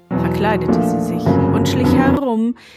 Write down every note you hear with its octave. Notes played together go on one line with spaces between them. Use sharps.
E2 B2 F#3
A#1 A#2 F3 A3 D4
G1 F2 C#3 F#3 A#3
F#1 F2 D3 F#3 B3